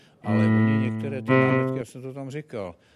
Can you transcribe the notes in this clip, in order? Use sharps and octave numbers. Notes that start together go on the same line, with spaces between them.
A2
C3